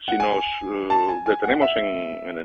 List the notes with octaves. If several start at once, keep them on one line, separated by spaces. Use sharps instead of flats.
F#5
G#5
A5
G#5
G#5
F#5
E5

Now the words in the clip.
si nos eh, detenemos en, en, el